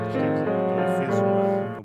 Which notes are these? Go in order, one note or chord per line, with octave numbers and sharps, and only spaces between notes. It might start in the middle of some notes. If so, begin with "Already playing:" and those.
Already playing: A2 F3 G#3
D#3 C4
F#3 G#3
F3
A2 G3